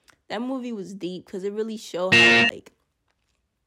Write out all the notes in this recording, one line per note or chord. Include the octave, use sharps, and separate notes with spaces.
A#3 F4 A#6 E7 F7